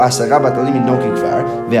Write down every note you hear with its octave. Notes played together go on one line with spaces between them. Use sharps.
G#4
F4
C4
F3
G#4
F4
A#2
A#3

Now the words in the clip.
עשרה בטלנים נידון ככבר,